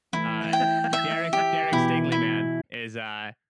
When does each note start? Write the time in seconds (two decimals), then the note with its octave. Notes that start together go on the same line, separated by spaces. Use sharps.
0.13 E3 A3 E4
0.53 G5
0.93 E5
1.33 G4
1.72 B2 E3 E4
2.12 E4